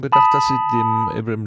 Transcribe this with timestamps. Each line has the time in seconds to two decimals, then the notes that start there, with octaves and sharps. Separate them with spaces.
0.12 A5 B5 D#6